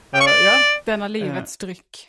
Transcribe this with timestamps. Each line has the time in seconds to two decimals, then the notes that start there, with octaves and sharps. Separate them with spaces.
0.14 G5
0.20 C#6
0.27 D5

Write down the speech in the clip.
Eh, ja, Denna livets dryck.